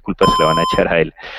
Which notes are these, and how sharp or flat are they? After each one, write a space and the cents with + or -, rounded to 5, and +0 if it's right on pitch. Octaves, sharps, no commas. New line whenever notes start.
C6 -25